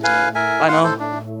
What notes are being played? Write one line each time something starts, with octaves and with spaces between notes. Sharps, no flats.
B4 F5 G#5
A#4 E5 G#5
F5 F#5 C6
A4 C5
D4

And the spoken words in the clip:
Vai não,